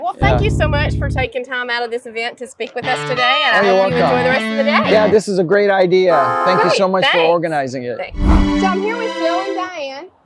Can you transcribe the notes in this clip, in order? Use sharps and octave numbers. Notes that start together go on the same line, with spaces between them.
G#1 C#2
D3
D#5
B3
E2
A3
F#2
C4 F4 G#4 A4
G3 D4 B5 C#6
E4 C5 B5